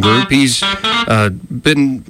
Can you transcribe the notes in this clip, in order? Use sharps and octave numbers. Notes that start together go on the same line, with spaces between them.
G3
G3
A3
A#3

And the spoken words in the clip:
Group. He's uh, been.